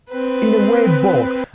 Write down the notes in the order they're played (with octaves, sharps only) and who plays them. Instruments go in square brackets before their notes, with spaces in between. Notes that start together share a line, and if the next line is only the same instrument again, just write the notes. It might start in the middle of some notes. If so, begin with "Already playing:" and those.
[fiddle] C4 B4